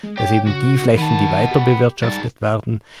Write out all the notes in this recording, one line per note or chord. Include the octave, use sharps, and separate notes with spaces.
G#3
G4 C#5
C#3 F#4
D#3 B3 A5
G4
G#2 G3 A5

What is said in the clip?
dass eben die Flächen, die weiter bewirtschaftet werden,